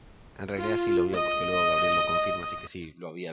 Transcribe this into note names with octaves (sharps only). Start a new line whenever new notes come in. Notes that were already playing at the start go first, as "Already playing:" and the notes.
F4
D#5